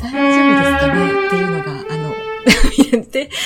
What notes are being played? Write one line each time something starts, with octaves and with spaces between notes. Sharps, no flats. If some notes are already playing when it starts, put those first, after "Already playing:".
C#4
G4
A4